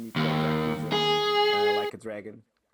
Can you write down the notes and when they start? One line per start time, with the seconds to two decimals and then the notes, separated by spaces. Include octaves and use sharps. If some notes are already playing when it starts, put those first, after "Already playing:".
0.16 D#2
0.92 G#4